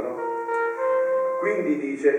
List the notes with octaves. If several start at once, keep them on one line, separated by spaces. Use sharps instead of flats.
A#4
A#4
C5
C5